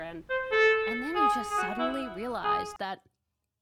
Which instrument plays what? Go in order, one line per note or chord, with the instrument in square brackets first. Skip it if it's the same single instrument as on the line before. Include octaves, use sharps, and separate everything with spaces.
[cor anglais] C5
A4
G#4
G#4
F#4
E4
G#4